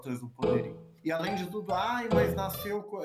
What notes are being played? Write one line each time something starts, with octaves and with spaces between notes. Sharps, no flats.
A2 E3 G#3
G5
F5
E2 C3 E3 G#3 E5
D5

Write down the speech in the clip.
trans não poderia? E além de tudo, ai, mas nasceu